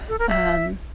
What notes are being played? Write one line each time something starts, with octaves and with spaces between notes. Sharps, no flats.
A4
A#4
E5